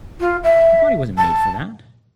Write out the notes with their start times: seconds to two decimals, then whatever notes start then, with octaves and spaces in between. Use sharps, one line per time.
0.20 F4
0.43 E5
1.18 A5